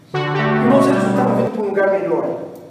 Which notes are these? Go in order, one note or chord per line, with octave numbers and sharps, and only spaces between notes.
D3 F#4
G4
A3 F#4
B2
G3
B2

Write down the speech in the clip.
Irmãos, eles não estavam vindo para um lugar melhor.